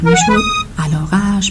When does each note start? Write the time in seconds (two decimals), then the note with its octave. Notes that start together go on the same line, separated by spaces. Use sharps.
0.06 A#4
0.13 F#5
0.21 G#5
0.29 B4
0.37 D#6